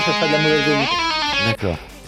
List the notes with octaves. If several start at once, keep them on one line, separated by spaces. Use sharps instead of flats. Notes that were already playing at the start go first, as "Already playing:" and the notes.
Already playing: G#3
F4
E4
D#4
D4
C#4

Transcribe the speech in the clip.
ce serait de la mauvaise volonté. D'accord.